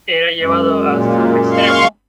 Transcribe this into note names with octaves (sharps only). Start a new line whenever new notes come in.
F#2 G#3
A#2
F5 C6 C#6